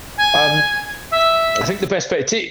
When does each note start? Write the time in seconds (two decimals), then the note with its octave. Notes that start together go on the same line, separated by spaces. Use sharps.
0.18 G#5
1.11 E5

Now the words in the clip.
Um, I think the best bet